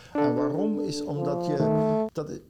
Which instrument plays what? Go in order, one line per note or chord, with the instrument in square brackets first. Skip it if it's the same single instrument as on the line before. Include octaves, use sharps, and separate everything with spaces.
[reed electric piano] D4 A4
[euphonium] F3
[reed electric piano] D#3 [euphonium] A3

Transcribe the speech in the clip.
En waarom? Is omdat je dat,